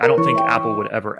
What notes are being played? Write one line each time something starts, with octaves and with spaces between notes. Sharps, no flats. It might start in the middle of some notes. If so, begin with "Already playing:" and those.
A#4
E3 C#5
E5 G5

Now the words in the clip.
I don't think Apple would ever